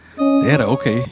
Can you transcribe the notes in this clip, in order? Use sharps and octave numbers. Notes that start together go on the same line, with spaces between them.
C#4 D#5
C#5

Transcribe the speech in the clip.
Det er da okay.